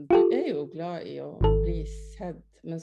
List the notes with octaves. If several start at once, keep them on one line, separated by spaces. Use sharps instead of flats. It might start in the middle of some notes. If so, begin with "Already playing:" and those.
F4 G4 A4
G#1 D#3 A4